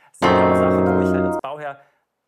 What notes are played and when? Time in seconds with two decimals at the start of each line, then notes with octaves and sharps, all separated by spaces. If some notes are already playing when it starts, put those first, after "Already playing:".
0.22 F#2 A#2 A3 C4 D#4 F#4
0.86 F4